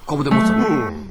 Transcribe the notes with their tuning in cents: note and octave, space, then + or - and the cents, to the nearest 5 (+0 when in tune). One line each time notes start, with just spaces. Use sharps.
A3 -5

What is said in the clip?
株で持ってたね、